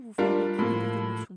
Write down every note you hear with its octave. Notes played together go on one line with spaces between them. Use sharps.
G3 D4 F4 A#4
A2 F3 A#3